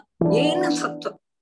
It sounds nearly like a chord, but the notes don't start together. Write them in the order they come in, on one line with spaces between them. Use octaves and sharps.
E3 D4 B3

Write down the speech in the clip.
ஏன சத்துவம்